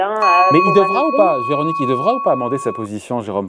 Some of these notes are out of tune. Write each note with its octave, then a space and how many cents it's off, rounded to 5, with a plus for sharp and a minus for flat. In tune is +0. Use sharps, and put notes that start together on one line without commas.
C#6 +10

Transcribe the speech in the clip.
Hein, Mais il devra ou pas, Véronique, il devra ou pas amender sa position, Jérôme